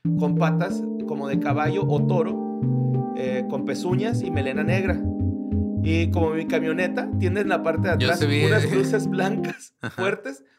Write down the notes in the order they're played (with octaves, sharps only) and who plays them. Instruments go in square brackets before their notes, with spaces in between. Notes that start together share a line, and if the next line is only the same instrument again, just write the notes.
[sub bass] E3 [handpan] D4
[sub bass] F3
E3
[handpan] A#4
A3
G4
[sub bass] F3 [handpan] D4
[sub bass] B2
[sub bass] C3 [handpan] A#4
[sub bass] C#3
D3
[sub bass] C#3 [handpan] A3
[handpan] G4
[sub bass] C3 [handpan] B3
[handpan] G4
G#3
D4
[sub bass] C3 [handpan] B3
[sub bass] A#2
[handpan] G4
[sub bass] G2
[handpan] G#3
[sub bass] B2
A#2
[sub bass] E2 [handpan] D4
[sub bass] F2
[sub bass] F#2 [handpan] C4
[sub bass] F2 [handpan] G#3
[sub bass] G2
[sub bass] F#2 [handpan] G#3
[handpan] D#4
C4
G#3
[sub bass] G2 [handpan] G#3
[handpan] D#4
[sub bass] G#2 [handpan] G3
[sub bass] G2
G#2
[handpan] F4
[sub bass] A2
[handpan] D#3
C4
G3
F4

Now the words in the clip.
con patas como de caballo o toro, eh, con pezuñas y melena negra. Y como mi camioneta tiene en la parte de atrás vi- unas luces blancas fuertes,